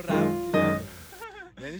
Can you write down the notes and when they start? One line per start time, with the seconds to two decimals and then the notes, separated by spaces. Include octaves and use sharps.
0.09 F#2 D#3 G#3 F4
0.53 F#2 D#3 G#3 D#5